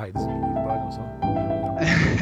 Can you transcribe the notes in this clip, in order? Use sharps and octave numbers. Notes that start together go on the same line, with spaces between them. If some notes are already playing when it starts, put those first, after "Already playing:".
C2 C3 E3 A3 G5
A5
G5
E5
G5
A1 G2 E3 G5
E5
E5
G5
E5